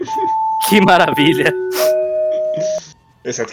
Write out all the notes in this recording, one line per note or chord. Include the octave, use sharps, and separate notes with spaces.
A5
F#4
D#5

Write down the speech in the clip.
que maravilha. Exceto